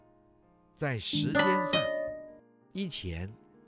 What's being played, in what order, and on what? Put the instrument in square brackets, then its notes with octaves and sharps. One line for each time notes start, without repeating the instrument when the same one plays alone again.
[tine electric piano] D#3 G#3 D4
[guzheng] D4 B5 [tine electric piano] C#5 D#6 A6
[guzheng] D#5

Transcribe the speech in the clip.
在时间上一前